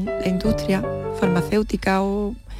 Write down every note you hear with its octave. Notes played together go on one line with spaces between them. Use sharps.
G3 E5
D3 D5
G2 C#5
A4
D3 A#4